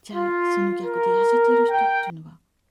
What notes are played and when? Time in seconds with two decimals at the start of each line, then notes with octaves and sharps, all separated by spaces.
0.13 F4
0.83 A#4
1.69 G5